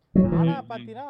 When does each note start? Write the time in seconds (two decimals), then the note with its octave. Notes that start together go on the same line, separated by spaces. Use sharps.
0.15 F#3
0.24 A#2
0.32 E3